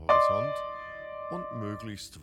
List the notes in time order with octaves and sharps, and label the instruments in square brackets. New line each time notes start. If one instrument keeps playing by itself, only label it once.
[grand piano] D5 D#5 C6 D6